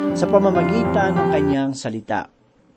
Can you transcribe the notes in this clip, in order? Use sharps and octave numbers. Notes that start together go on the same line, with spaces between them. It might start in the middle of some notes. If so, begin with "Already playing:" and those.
Already playing: G3 D4
F2
G3
E3
F2 F4
G3
F2
F2
F2 G4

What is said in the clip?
sa pamamagitan ng kanyang salita.